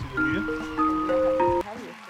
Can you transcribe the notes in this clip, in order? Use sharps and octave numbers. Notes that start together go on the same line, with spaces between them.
D#4 F6
A#4
D#4 D#6
C5
F4 A#5